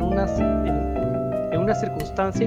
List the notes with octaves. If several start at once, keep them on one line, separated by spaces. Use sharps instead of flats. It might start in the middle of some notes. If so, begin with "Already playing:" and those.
Already playing: A2 E3 A3 F5
D5
D#5
E5
F5
B2 F#3 B3 E5
E5
D#5
E5
F5